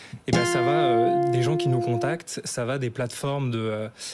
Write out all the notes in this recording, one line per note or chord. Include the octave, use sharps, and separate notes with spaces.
F4 F5